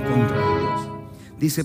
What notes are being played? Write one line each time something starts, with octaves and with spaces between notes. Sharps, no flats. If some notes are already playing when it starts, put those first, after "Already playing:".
Already playing: D#2 C#3 G#3
E4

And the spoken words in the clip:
contra de Dios. Dice,